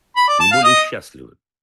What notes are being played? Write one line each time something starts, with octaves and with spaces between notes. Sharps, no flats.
B5
D5
A5
F5
D#5